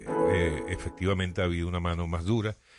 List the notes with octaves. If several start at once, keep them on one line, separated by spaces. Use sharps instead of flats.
E3 B3 C#4 G#4 A4 B4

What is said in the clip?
eh, efectivamente ha habido una mano más dura.